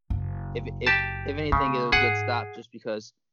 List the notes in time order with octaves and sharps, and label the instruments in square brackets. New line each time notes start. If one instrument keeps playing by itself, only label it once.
[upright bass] F#1
[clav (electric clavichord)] G4 A5
[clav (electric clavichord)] C#3 [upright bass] A3
[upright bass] G#2 [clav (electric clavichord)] G#4 F#5